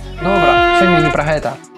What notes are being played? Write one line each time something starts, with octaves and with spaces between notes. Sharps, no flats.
F4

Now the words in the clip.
Добра сёння не пра гэта.